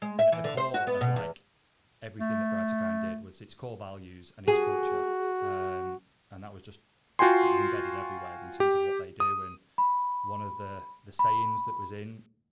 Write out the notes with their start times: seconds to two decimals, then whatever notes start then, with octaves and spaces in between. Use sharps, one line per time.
0.02 G#3
0.19 E5
0.32 E3
0.44 D3
0.57 C5
0.74 F#4
0.87 B3
1.01 B2
1.16 E2
2.19 A3
4.48 F#4 G#4
7.19 F4 F#4 G5 G#5 C6
8.60 G4
9.20 D#6
9.78 B5
11.19 B5